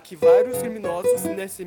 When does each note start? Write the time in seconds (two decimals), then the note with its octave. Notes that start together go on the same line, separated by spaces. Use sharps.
0.22 D2 B4
0.53 C#3 F#3
0.83 D2 C#5
1.04 B4
1.14 C#3 F#3
1.25 E4